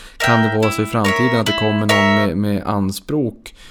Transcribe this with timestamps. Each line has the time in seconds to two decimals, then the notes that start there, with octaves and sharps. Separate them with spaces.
0.20 A#4 E5 G5
0.63 E4
1.05 A#4 C#5 E5
1.46 E4
1.89 A#4 C#5 E5